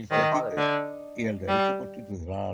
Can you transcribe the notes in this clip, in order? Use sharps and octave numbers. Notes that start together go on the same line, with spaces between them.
D#3
D3
G3